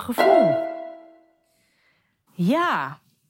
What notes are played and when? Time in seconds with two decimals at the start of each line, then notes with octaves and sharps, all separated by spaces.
0.18 E4 E5 F5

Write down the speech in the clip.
gevoel. Ja,